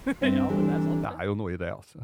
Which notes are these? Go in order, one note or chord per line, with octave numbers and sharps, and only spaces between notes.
G2 C4 D4 E5
D3 E3 G3 D4 A4 A#4